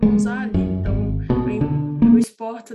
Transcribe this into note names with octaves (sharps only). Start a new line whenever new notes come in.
G#3
F#2
G#1
B2
D3
A#3